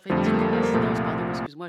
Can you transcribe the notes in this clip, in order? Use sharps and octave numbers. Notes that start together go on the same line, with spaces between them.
F2 D3 F3 A3
G3
A3
A#3
A3
A#3
A#3
C2 A#2 F3 A3